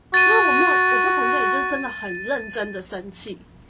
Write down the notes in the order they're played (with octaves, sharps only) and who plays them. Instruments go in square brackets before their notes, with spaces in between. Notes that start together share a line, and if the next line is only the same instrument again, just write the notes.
[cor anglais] F#4 [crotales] A6 D#7